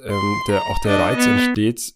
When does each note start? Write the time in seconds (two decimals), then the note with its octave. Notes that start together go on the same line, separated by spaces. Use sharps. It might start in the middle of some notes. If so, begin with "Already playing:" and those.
0.12 C6
0.52 A#5
0.86 D4 D#5
1.17 B3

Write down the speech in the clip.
ähm, der auch der Reiz entsteht,